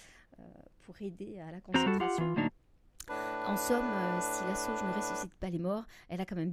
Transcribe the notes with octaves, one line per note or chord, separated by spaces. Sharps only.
E2 C4 F#4 C5 A#5
G3 F#4 A4
F4 G4 F#5
E3 F4
A2 D3 F#3 A#3 D4 D#4
A2 D4 B4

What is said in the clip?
euh, pour aider à la concentration. En somme, euh, si la sauge ne ressuscite pas les morts, elle a quand même